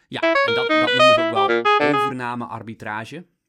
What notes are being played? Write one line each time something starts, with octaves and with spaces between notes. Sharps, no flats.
E4
C#5
A#4
D#4
B4
D#5
E4
G4
A#2
G#4
D3
G#4